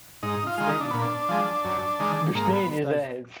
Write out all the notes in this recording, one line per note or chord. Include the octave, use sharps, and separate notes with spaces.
G#2 D#4
F4
D#3 G#3
D#4
D4
A#2 B3
D4
F3 G#3
F#2
D#3 G#3
G#2 A#3
B3